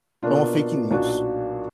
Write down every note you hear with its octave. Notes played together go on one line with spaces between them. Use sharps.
B2 A#3 D4 F4
B1 A#2 F#3 D4 F#4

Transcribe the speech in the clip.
é uma fake news.